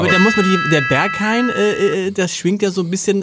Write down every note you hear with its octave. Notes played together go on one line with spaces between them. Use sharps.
E6 G#6 B6 E7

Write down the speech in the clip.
Aber da muss man die, der Berghain, äh, äh, das schwingt ja so ein bisschen,